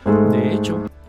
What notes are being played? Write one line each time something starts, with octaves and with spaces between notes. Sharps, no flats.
G#2 G#3 A3